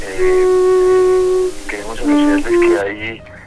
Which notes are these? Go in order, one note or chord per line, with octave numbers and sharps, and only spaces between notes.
F#4
D4
F4